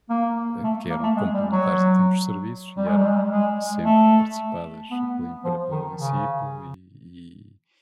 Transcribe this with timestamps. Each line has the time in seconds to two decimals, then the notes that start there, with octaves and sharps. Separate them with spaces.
0.10 A#3
0.64 A3
0.90 A#3
1.03 A3
1.16 G#3
1.34 G3
1.52 F#3
2.77 G3
2.87 G#3
2.96 G3
3.06 G#3
3.16 G3
3.30 G#3
3.84 A3
4.91 B3
5.44 F3
5.71 D#3
5.98 C#3